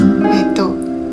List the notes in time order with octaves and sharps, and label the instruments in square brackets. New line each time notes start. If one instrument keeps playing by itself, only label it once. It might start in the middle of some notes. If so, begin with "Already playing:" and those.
[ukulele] D#4 G#4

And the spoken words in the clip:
えっと